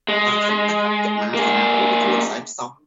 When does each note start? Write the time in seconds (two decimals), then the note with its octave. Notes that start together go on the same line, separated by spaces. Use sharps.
0.09 G#3
1.34 A#3 G#4